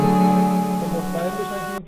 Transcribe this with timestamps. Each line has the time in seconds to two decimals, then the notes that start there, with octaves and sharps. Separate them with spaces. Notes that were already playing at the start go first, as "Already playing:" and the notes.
Already playing: D3 F#3 A3 G#4
0.88 F#4
1.47 G3